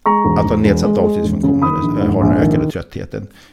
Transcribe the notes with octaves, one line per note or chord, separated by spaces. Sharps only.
G#3 A#5 C#6
E1
E1
E1
G#3
G#3
E1
C#3
D#3 B5 D#6
A#1
G#2
A#1
D#3